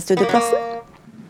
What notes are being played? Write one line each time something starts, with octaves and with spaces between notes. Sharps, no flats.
B3
A#3
F#3
A#3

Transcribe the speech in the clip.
studieplassen?